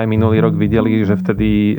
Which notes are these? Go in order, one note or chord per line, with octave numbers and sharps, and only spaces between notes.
G2
E3
D2
B3
F#3
A#1